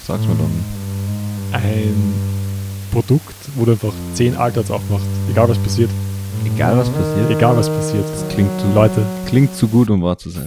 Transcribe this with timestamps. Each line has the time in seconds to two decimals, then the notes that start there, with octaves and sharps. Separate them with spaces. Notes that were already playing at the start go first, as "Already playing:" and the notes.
0.13 A2
0.44 G#2
0.75 G2
1.06 G#2
1.37 G2
3.84 F2
4.46 G2
4.77 G2
6.31 A2
6.62 B2
6.94 D#3
8.17 F#3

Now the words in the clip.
Sag's mir, Domi. Ein Produkt, wo du einfach 10 Alters aufmachst, egal was passiert. Egal, was passiert. Egal was passiert. Das klingt zu, Leute, klingt zu gut, um wahr zu sein.